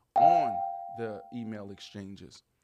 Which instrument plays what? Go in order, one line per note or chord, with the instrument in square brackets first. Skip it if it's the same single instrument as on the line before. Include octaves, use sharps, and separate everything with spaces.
[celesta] F5 G5